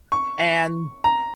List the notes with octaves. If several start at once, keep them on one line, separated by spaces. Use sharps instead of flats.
C#6
A#5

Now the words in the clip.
And